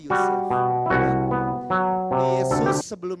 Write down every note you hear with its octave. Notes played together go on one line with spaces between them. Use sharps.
G3 F#4
B2
E4
C2 F#4
B3
F#3
C3
D2 A4
G4